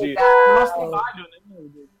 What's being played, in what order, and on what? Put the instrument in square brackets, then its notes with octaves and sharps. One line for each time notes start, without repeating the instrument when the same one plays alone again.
[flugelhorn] B4